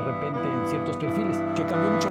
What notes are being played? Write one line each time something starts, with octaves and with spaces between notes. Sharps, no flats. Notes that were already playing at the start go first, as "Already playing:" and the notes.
Already playing: G2 E3 B3 E4
G2 E3 B3 E4
G2 E3 B3 E4
G2 E3 B3 E4